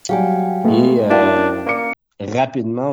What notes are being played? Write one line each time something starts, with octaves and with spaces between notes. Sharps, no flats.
F#3 G3 F5 G5 G#5
B2 G#3 A3
D4 E4 F#4 A#4 F5 G5
C#4
A#3 D5 D6 C#7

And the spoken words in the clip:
Et rapidement,